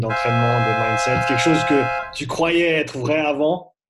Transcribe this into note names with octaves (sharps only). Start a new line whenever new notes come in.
C5 E5 F5 G#5